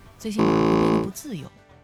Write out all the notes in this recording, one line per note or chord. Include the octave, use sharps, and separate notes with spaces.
A1